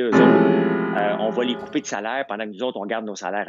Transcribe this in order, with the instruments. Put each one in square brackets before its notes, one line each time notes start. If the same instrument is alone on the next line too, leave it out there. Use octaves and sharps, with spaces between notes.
[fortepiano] C3 E3 F3 G#3 A3 C#4